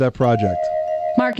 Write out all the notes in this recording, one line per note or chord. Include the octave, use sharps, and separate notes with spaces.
F5
D#5
D#5
F5
D#5